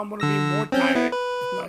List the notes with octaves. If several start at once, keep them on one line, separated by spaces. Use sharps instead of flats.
D3 E6 A#6
C4 C#4 G6
B3 E4
B4